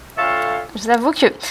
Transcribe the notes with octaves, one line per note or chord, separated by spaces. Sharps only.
D2 F4 A4 C#5 E5 F5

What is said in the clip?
Je vous avoue que